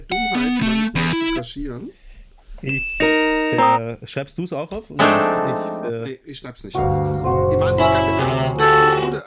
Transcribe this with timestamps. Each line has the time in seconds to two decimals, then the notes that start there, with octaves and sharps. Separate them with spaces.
0.12 F#5
0.35 B3
0.62 A3
0.96 E2
1.13 E4
2.69 E7
3.00 D#4 A#4 A#6 C#7 F7
3.58 C4 A#5 D#6
4.99 F3 G#3 A3 C4 D4 D#4
6.75 D2 G2 F#4 F5
7.24 F#1 A#2 F#4 C5
7.80 C#4 E4 E6
8.19 D2 C3 G#4
8.60 F#4 G4 A4